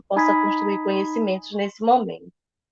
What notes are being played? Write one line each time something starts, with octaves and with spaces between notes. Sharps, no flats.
D#4 G#5 B5 D#6 G#6 B6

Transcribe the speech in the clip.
possa construir conhecimentos nesse momento.